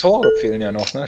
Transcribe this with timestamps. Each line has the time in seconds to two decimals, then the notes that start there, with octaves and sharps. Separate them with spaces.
0.23 A4